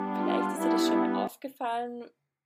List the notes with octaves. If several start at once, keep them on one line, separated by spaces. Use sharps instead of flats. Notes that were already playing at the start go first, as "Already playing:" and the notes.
Already playing: G3 B3 D4
F4
G3 B3 D4 E4